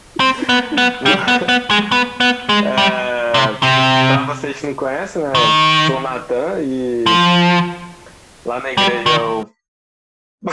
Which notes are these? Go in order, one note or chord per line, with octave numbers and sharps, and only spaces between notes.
C4
B3
B3
G3
B3
B3
G#3
B3
B3
G#3
G3
C3
C3
D#3
F3
G3
D#3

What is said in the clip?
Mas, é, pra vocês que não conhecem, né? Sou o Natan e lá na igreja eu